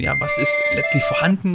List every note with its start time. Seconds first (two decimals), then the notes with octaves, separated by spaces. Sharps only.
0.03 C7
0.21 D5
0.82 E5
1.01 D5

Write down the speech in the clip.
Ja, was ist letztlich vorhanden?